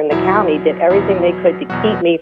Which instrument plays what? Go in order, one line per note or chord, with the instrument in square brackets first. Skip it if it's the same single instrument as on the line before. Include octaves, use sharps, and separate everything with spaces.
[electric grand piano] E2 B2 F#3 E4
E2 B2 F#3 E4
E2 B2 F#3 F#4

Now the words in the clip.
in the county did everything they could to keep me